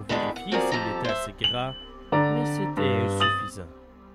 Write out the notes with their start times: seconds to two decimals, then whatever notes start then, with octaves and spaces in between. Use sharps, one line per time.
0.09 E2 D3 F3 G3 G#3 B4
0.36 F#5
0.52 F3 C4 F#4 G#4 A#4 D5
0.72 F2 F3 G4 A4 A#5
1.05 C5 E5
1.44 F#7
2.12 D3 D5 A#5
2.77 G2
3.20 D#6 A6 F#7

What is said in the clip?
vérifier s'il était assez gras, mais c'était insuffisant.